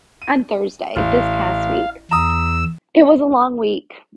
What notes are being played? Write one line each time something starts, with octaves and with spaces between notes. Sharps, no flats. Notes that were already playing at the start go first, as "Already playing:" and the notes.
D#7
A1 F5
E2 A#5 D#6 E6